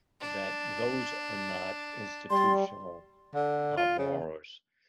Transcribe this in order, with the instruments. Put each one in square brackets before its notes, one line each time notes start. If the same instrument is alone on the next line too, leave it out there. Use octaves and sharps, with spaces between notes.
[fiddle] D4
[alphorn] G3 [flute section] D5 C6
[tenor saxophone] D3
F4
C#3